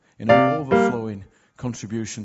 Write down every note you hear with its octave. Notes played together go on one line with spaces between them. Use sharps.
C3 D5 F5
G3 A#3